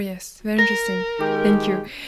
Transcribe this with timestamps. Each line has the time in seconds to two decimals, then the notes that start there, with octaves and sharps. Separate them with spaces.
0.59 A#4 A#6
1.20 D#3 G#3 G4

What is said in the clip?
Yes. Very interesting. Thank you.